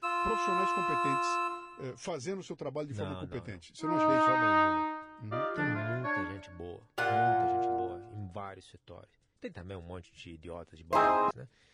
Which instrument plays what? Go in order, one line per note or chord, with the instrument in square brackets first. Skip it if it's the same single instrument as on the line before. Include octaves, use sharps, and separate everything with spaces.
[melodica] F4 E6
[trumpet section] D#4
[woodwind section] D#4 F4 G4 D5 D#5 F5
F2 C#3 F3 D4
E4 F4
D4 C#5
[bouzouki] A#2 F4 F#5
[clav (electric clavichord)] C4 D#4 E4 [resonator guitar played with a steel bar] G#4 C5